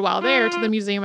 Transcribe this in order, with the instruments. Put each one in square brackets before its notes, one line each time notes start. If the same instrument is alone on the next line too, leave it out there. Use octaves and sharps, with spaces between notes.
[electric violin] F4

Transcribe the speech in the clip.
while there to the museum